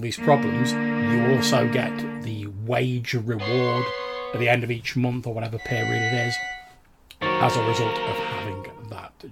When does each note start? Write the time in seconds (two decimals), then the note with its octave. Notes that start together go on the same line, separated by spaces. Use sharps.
0.18 D3 A#3
3.40 B3 C#5 C6
5.63 F#5 B6
7.22 D#3 F#3 A#3 G4 A#4 C5 C#6 A6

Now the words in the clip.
these problems, you also get the wage reward at the end of each month or whatever period it is as a result of having that